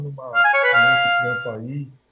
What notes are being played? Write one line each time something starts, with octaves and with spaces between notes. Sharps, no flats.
F5
G#5
C#5
B4
F5